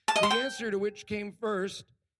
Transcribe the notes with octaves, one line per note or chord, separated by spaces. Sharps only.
A5
D#5
C6
G5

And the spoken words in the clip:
the answer to which came first,